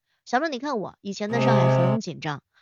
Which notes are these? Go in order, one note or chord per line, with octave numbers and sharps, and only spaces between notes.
C3 G#3